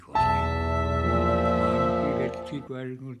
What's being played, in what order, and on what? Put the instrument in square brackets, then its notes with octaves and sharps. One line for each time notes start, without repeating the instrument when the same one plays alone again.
[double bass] B1 E2 [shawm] E5 [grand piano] A5
[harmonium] A#2 F3